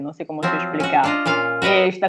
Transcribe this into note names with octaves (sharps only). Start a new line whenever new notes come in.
F3 F#3 C4
C#4 F#4
D4 F4 D#5
A#2 C#4 F4 F5
F#4 A#4 B4 D#5 E5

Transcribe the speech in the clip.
Não sei como te explicar esta